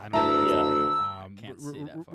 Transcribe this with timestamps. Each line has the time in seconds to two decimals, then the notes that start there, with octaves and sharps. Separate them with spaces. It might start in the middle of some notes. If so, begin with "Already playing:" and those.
0.13 D2 E4 B4 A5 A#5 E6